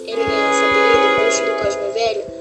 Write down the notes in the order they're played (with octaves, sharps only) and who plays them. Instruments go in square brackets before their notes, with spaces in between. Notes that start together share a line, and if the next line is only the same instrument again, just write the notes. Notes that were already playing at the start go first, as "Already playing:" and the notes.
[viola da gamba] C#4 G#4 B4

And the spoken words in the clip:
Ele ganhou esse apelido, bruxo do Cosme Velho,